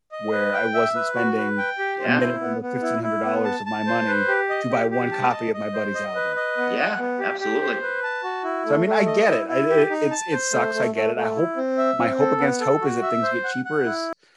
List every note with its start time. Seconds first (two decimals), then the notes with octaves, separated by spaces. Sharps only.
0.12 D#5
0.32 B4
0.53 G5
0.74 E5
0.95 B4
1.16 F#4
1.37 B4
1.58 G5
1.79 G4
1.99 C5
2.20 E4
2.41 B3
2.62 B3
2.82 E4
3.03 E4
3.24 B3
3.45 A5
3.66 A5
3.87 C5
4.07 B4
4.28 G4
4.50 D#5
4.70 G4
4.91 G4
5.12 A5
5.32 D#5
5.54 D#5
5.74 C5
5.95 D#5
6.15 B4
6.36 D#5
6.57 B3
6.79 F#5
6.99 B3
7.19 G4
7.40 G4
7.61 C5
7.82 B4
8.03 A5
8.24 F#4
8.44 E4
8.65 A3
8.86 A3
9.06 D#5
9.28 E4
9.48 E4
9.70 G4
9.90 D#4
10.11 A5
10.32 C5
10.53 A3
10.74 A3
10.94 A3
11.15 A3
11.36 E4
11.56 C4
11.78 E5
11.98 C4
12.19 A4
12.39 B3
12.61 A4
12.81 F#4
13.02 E5
13.23 C5
13.44 F#5
13.65 F#5
13.86 E4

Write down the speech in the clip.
where I wasn't spending a minimum of fifteen hundred dollars of my money to buy one copy of my buddy's album. yeah, absolutely. So I mean, I get it. I, it it's it sucks. I get it. I hope my hope against hope is that things get cheaper as